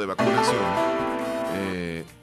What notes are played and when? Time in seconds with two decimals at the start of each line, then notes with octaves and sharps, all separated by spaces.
0.19 C2 B2 A3
0.27 G4
0.37 A4
0.48 B4
0.77 E4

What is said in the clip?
de vacunación, eh,